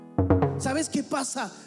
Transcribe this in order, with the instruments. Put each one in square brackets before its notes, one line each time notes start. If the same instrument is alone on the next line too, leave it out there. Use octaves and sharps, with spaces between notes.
[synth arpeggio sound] F#2
F#2
C#3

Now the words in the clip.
¿Sabes qué pasa?